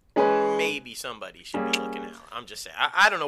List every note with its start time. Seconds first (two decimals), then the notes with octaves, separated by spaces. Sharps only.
0.16 G#3 C#4 G#4 B4
1.54 G3 A#3 C#4 G#4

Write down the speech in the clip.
maybe somebody should be looking out. I'm just saying. I, I don't know.